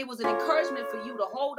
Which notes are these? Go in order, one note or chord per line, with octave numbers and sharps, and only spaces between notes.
C#4 F4 F#4 A4 A#4 C#5 C6 D6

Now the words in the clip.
it was an encouragement for you to hold